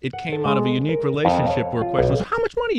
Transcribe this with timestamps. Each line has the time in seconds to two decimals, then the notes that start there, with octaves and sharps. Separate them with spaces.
0.13 F#5
0.32 A4
0.46 G#3
0.89 A#4
1.25 F2
1.50 C#5
1.81 F4
1.99 B1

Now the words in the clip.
It came out of a unique relationship where a question was, How much money are